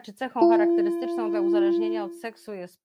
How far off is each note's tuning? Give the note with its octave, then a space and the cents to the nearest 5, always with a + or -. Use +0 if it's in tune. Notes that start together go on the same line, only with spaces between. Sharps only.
F4 -40